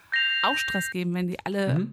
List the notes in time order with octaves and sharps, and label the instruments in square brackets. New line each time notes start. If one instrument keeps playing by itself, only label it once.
[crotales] G6 A#6 C7 F7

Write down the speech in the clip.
auch Stress geben, wenn die alle mhm.